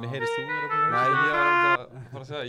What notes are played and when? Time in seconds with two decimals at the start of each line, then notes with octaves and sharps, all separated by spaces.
0.20 A#4
0.49 B4
0.70 A4
0.92 G4
1.05 G4
1.13 F#4
1.34 F4